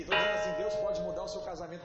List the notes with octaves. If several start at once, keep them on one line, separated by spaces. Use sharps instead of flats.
A4 C5 D#5 F5 G#5 B5